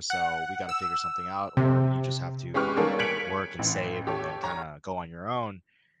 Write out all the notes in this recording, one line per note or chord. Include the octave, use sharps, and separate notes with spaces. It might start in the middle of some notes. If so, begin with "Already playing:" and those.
F#5
E6
C3
G#3 C#4 G4 B4 C#6 F6
D#3 G3 A#3 G#4 A4 C#5
G#6 B6 C#7 D7 F7 F#7
A1
G4 A4 C#5
C#5 A#5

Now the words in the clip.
so we got to figure something out or you just have to work and save and then kind of go on your own.